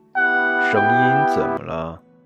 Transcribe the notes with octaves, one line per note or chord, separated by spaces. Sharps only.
B3 E4 G4 F#5
G5